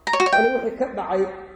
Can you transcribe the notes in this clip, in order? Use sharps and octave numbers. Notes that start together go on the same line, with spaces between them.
A#5
C#5
F#4
C#5
G5